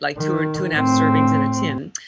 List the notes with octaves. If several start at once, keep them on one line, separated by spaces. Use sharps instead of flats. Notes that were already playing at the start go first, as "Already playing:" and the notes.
D#3
A2 C4